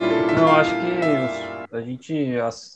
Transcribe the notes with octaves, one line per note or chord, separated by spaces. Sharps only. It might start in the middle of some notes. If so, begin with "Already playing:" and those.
Already playing: A#2 G3 A#3 C#4 D4 E4 F4
A4
E5
F5
E5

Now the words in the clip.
Não, acho que os a gente